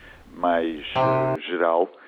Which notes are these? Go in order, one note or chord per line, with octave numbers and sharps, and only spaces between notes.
C3